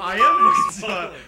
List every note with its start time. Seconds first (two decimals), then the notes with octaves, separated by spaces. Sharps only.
0.20 D6
0.40 D6
0.44 C#6